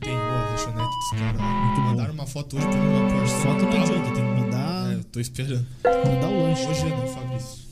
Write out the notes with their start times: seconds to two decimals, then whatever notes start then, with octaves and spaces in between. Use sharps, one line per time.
0.03 D#4 G#4
0.80 B5
1.13 A2
1.39 G#3 F#4 B5
2.56 G3 B3 A4 C#5
5.85 C4 B4 F5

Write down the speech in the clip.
Tem, ô, a lanchonete dos caras lá. Muito bom. Mandaram uma foto hoje pra mim numa porção. Foto não tábua. adianta, tem que mandar, É, eu tô esperando. tem que mandar o lanche. Hoje cara. é não, Fabrício.